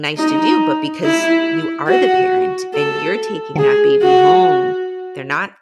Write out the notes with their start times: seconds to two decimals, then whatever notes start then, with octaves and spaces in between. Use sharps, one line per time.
0.17 D#4
1.03 E4
1.88 F#4
2.74 A4
3.59 G#4
4.02 F#4